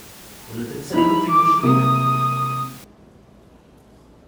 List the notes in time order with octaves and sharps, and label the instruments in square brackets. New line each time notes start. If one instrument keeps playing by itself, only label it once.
[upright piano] D#4 E4 F7 [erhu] B5
[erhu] D6
[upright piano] C3 A#3 [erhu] D#6